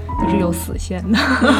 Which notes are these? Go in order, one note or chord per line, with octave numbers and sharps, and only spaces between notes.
B5
G#2 F3 G#3 C#4 E4 A#5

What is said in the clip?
你是有死线的，